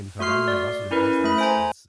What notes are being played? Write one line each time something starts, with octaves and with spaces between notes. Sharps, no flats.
A3 F#4 C6 F6 C7
D5
C#4 E4 A#4 B4
A3 B5
C5 G#5 A#5